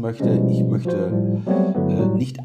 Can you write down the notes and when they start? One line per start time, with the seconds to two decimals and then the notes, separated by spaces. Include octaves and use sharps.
0.20 B2 E3 F3 G3 G#3 C#4
0.85 F3 F#4 C5
1.09 A2 F3 G3
1.47 F#3 G3 A3 B3 C4 C#5
1.75 G2 D3 E3 F#3 A3 B3
1.99 A2 F#3 G3